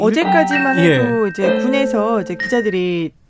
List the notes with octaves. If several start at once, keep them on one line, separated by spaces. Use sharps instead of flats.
F#3 G4
G6 A#6 E7
A3 C5 C#5
A#6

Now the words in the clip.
어제까지만 해도 예. 이제 군에서 이제 기자들이